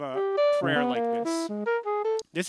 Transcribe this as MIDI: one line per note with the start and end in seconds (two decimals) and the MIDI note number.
0.15 0.36 67
0.37 0.58 74
0.63 0.75 49
0.75 0.95 59
0.95 1.24 58
1.25 1.45 64
1.49 1.63 56
1.66 1.78 70
1.86 2.03 68
2.05 2.18 69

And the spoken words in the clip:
a prayer like this. This